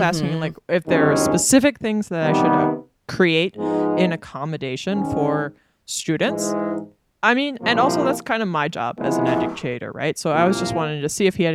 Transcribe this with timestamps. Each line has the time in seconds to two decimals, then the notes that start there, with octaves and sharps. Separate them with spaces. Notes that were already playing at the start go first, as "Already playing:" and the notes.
0.85 G1 F#2 D#3 G#3 C#4
2.20 C3 D#3 G3 B3
3.55 G#2 F3 G#3 B3 D#4
4.91 G#2 D#3 G#3 C#4
6.26 G#2 E3 G#3
7.61 C2 A#2 F3 A#3
8.97 C3 F3 G#3 B3 E4
10.32 C2 A#2 F3 A#3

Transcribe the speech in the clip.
asking Mhm. like if there are specific things that i should uh, create in accommodation for students i mean and also that's kind of my job as an educator right so i was just wanting to see if he had